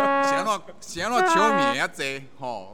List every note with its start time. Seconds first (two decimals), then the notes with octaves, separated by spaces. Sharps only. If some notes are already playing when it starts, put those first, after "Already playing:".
Already playing: C#4
1.17 F#4
1.28 E4
1.39 D4
1.50 C#4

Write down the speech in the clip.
是安怎是安怎球迷会遐济吼？